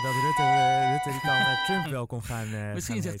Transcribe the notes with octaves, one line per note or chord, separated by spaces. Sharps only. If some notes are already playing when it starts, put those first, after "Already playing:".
Already playing: B5
F#5
B5
G5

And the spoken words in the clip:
Dat Rutte, uh, Rutte die kan uh, Trump welkom gaan Misschien gaan zegt.